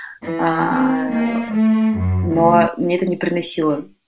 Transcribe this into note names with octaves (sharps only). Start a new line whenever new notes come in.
E3
C4
A#3
A3
F#2
D2